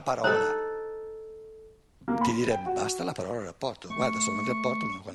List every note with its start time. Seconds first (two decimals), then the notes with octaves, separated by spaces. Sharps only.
0.24 D#4 A4 C5 A#5
2.08 A#3
2.21 B5
2.51 G5
2.66 F#4
3.90 A3 C#6